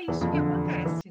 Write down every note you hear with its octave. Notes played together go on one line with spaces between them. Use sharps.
E2 E3
F2 F3
D3
E3